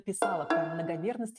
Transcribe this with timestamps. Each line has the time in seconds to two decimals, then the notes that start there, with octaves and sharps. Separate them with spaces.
0.22 F5
0.50 E4